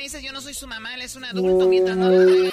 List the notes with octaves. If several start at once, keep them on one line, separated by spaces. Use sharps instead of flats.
F#3